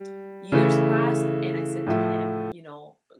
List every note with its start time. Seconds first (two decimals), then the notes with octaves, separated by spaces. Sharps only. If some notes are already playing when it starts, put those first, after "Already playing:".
Already playing: G3
0.52 C#3 E3 A3
1.87 A2 F3 A3